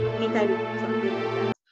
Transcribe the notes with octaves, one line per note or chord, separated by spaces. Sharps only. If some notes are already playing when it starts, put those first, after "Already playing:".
Already playing: A#2 A3 A4
A4
G4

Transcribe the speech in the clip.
anytime they did something like that.